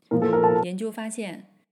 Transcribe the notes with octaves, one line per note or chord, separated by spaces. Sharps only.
A#2 F3 A#4
A4
A#4
A5